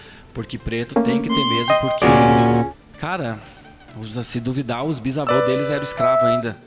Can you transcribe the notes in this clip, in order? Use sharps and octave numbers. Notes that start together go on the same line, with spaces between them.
A3 A#3 C#4
C6
D#5 G5
D2 A#2 C#4 F4 F#4 G#4 D5
B4 D5 E6
E5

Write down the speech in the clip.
Porque preto tem que ter mesmo, porque, cara, se duvidar, os bisavôs deles eram escravos ainda.